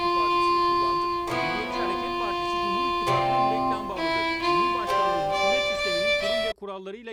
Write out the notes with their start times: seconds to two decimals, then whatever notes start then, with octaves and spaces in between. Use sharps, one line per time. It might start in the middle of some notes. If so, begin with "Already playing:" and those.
Already playing: F4
1.27 A2 F3 B3 E4
1.72 F4
3.07 C3 G3 C4
3.97 E4
4.42 F4
4.87 G3 C4 G4 C5
5.32 D5
5.77 D5
6.22 E5